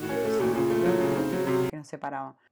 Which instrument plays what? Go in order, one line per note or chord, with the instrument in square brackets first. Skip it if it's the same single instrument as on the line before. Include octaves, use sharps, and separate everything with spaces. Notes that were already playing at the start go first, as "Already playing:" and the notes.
Already playing: [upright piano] A2 F#4
C#4
[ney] A#4
[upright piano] A3 [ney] A4
[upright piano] A#2 [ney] F#4
[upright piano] C#3 [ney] F4
[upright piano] A3
F#3
C#3
[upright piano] C4 [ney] D#4
[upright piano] F#3 [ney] F#4
[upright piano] C3 [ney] F#4